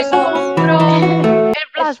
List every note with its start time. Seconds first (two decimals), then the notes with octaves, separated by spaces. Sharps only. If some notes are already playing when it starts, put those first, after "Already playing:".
Already playing: C#4
0.13 F#4
0.35 C#4
0.57 E3
0.80 E3
1.02 F#4
1.24 A3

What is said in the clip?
eso- compro el